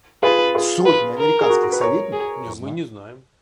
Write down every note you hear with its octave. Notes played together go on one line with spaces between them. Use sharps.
F4 G#4 B4
F4 G#4
B4
A#4
G#4
F#4 A#4
A#4
B4
A#4 C#5
G#4